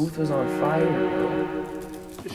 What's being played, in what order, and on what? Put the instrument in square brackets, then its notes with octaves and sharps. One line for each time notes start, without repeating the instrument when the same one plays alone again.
[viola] D#3 F#3